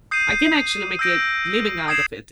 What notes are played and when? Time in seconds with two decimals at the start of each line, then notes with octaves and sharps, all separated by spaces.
0.11 D#6 G6 C7 D#7
0.99 E6 G6 A#6 D7
1.88 D#6 G#6 C7 E7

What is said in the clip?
I can actually make a living out of it.